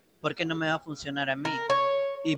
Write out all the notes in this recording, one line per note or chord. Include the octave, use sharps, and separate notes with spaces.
A#4
C#5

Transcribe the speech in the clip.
¿por qué no me va a funcionar a mí? Y